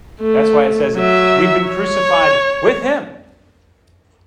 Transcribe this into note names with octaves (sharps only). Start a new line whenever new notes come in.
A3
F#3 E5
C#5